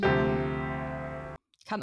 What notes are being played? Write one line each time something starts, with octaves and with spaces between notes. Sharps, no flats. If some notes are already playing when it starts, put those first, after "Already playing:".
D2 C3 F3 C4 G4